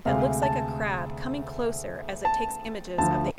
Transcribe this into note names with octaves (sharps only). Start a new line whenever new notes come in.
D2 C3 G#3 F5
A5
A5
D2 D3 F3 A5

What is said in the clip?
that looks like a crab coming closer as it takes images of the